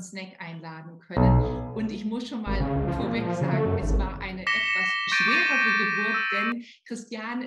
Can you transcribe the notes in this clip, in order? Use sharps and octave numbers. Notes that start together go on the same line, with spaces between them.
B1
G#1
C#3
C#2
F3
A#2
F3
C#3
A3
F#2
G#1
D6 A#6 B6 C#7 E7 G7
C#6 G6 A6 A#6 D7 D#7
D6 A6 A#6 D#7
E6